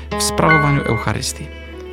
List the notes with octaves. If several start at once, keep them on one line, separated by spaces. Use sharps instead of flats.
G#3
C#6 F#6 C7